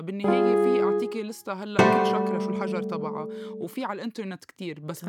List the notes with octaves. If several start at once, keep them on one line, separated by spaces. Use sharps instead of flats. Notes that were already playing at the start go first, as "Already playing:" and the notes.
G3 F4 G#4
G3 A3 F#4 G4 C5